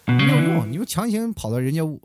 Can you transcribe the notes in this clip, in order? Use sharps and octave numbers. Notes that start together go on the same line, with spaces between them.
B2
C#3
D3
E3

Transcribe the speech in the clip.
你没有用，你又强行跑到人家，